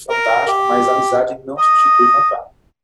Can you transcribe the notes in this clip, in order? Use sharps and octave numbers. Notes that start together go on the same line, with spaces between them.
A#4
G4
D#5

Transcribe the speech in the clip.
fantástico, mas amizade não substitui contrato.